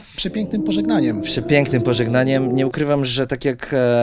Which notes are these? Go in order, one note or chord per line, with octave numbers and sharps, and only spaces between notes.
F#2 D3 F3 A3 C4 D4
D2 C3 E3 D#4
F2 D3 G3 D#4
E2 C3 F3 A#3 E4
C3 F3 A#3 F4
E2 C#3 E3 G3 E4
A2 F3 G#3
G#2 D#3 F#3 A#3 F#4